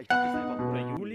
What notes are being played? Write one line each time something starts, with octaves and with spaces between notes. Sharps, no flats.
B3 F#5
D#4
B2